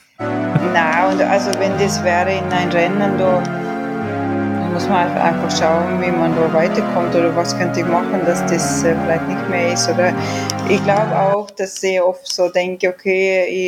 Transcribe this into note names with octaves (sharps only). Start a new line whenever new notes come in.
A2 F#3 B3 D4 E5 F#5
D#5 F5
A2 F#3 B3 D4
F5 G5
F#2 D#3 G#3 F5 G5
G2 D3 F3 A#3 D4 F5 G5
C#3 F3 A3 F5 G5
F5 G5
G#2 F3 G#3 C#4
G2 D3 F#3 B3 D4 F5 G5
E5 F#5
F#2 D#3 F#3 B3 E5 F#5
C3 F3 G#3 B3 D#5 F5
D5 E5
B2 G#3 C#4 D#5 F5
D3 F#3 A#3 C#4 E5 F#5
F5 G5
F2 D3 F3 G#3 C#4 F5 G5
F5 G5
A#2 G3 A#3 C#4
F5 G5
G#2 D#3 G3 C4
D3 F3 A3 F#5 G#5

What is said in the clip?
Na und also wenn das wäre in ein Rennen, da muss man einfach schauen, wie man da weiterkommt oder was könnte ich machen, dass das äh, vielleicht nicht mehr ist. Oder ich glaube auch, dass ich oft so denke, okay,